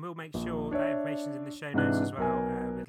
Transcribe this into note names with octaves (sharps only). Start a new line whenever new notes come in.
A#1
D4 C#5 D5 E5
G#2 C3 E3 D4 F#6
B1 A#4 G#5